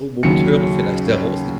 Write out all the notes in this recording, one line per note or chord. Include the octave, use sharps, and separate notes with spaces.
D#2 C#3 F#3 C#7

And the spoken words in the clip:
irgendwo mithören, vielleicht da draußen in